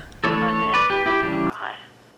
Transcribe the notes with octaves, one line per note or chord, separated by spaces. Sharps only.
E3 A3 D4 A4 C#5
A4 C#5
B4 D5
G4 B4
E4 G4
C#3 E3 G3 D4